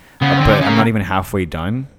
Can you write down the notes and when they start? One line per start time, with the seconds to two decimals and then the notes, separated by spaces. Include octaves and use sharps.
0.22 C#3 B3
0.37 D3 C4
0.61 C#3
0.67 A#3